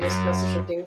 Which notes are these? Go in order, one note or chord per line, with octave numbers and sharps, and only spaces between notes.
F#2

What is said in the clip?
das klassische Ding